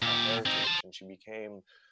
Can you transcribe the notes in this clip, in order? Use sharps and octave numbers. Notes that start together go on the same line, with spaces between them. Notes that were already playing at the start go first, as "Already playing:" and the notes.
A#2 G4
C4 D#4
C5 A5